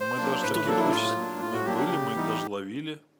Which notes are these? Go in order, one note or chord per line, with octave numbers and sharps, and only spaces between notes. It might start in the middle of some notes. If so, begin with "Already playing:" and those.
Already playing: C5
F#3 A#3 D4
A2 B4
B4
F#3 A#3 D4 A4
E4
A2 F4
F#3 A#3 D4
A2 F4
F#4
F#3 A#3 D4 G4
G4
C#3
E3 G3 B3 D#4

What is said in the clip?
Мы даже Что таких ты думаешь про это? Мы были, мы их даже ловили.